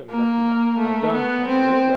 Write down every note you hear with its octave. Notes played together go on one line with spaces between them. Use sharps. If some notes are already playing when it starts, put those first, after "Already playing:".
A#3
A3
B3
C4